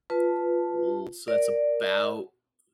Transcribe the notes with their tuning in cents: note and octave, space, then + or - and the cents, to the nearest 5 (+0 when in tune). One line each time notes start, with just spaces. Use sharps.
F4 +0 B4 +0 A5 +0
A#4 +0 D5 +0